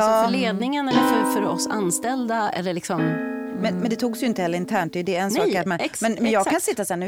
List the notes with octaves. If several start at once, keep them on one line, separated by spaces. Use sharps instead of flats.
C4 D#4 B4
A#3 C4 A4 D#5 G#5 G#6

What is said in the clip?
Alltså för ledningen eller för, för oss anställda? Eller liksom... Men, men det togs ju inte heller internt. Det är en Nej, sak man, ex- men, men jag kan sitta så här, när